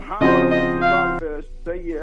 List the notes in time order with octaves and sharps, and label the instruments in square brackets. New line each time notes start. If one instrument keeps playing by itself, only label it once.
[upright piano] C#3 F3 C4 F#4 C5 [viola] D#5
[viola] D#5
F5